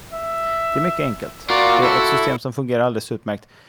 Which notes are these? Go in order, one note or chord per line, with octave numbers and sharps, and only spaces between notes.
E5
F4 F#4 A#4 D5
E4 A4